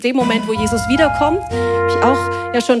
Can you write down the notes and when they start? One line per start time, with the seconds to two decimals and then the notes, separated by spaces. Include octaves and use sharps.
0.21 F3 G#3 A3 B5
0.56 A#1 E2 G#2 F5
0.96 G#5
1.50 F#2 B3 F4 A#4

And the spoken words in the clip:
dem Moment, wo Jesus wiederkommt, habe ich auch ja schon